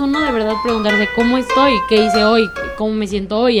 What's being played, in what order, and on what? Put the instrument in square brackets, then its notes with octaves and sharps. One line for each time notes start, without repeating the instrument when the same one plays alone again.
[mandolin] E5
A5
C6
D#6
B4
B4
C5
F5
F6
C#5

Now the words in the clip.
Uno de verdad preguntarse, ¿cómo estoy? ¿Qué hice hoy? ¿Cómo me siento hoy?